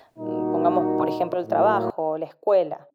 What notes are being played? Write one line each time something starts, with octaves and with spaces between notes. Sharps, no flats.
A#2 G3 A#3 D#4 F#4
A2 F#3 A#3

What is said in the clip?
Mm, pongamos, por ejemplo, el trabajo, la escuela.